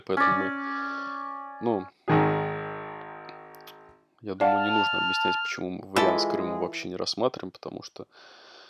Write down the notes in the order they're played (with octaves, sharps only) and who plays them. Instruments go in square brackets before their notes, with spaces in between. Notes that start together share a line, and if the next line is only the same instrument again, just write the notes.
[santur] C#4 D5
[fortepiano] G#1 D#3 G#4
[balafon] D5 F5 F#5 [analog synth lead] A5 [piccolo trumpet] F6
[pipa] E3 [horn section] G#3 [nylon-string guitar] F4 [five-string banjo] A4 E5